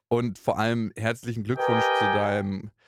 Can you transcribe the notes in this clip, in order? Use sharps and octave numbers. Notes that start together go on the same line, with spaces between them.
G4 A#4 B4 D#5 G5 G#5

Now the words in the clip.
Und vor allem herzlichen Glückwunsch zu deinem,